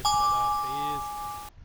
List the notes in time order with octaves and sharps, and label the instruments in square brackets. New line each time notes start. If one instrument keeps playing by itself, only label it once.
[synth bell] G#5 D6